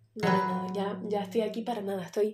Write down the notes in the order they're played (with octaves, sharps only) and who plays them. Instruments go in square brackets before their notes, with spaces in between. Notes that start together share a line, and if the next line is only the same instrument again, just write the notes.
[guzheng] F#3 B4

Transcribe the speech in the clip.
Ya no hay nada, ya, ya estoy aquí para nada, estoy...